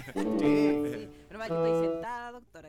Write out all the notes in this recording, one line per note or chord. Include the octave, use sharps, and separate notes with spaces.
G2
A2
G2
D3
E3